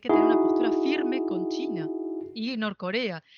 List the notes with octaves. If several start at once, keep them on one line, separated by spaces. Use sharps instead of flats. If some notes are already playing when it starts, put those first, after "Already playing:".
D#4 E4 F#4 G#4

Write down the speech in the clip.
que tener una postura firme con China y Norcorea.